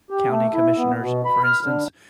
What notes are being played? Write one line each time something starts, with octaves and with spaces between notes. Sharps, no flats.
G4
A3
E4
B3
B2
B5
F6
D3